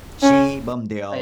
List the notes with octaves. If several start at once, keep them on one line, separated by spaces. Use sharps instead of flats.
C#4